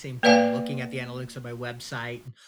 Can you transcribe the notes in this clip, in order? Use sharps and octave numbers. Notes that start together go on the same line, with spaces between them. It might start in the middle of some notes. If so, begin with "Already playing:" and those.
A#3 B4 D5 F5 G#5